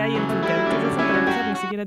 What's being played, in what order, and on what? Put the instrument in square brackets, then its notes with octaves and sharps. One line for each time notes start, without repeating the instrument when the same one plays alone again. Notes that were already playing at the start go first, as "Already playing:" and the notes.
Already playing: [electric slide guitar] C#3
[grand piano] E3 [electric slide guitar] F#3
[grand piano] A3
[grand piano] G3 [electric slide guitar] E4
[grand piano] F#3
D4
[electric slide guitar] D3 [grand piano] C#4
[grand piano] D4
[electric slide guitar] C#4 [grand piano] E4
[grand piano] F#4
[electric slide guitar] F#4 [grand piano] G4
[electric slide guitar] F#4